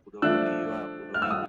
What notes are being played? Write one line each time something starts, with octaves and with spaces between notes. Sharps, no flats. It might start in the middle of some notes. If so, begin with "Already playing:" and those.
F3 A3 D4 E6 F#6
F6
E6
D#6